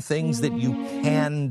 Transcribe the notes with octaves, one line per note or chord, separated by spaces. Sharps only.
A#3
C#4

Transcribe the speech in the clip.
things that you can